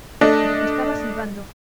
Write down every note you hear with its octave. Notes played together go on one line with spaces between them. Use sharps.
A3 D4 D#5